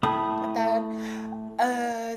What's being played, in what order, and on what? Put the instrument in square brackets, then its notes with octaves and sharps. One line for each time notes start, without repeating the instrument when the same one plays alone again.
[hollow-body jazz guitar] A2 [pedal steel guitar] A3 B5 D#6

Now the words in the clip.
Dan eh